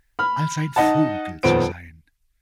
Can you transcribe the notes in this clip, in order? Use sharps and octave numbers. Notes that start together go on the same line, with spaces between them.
B5 F6
D#4 D#5 F#5 A5
D#1 F2 B3 C5 D7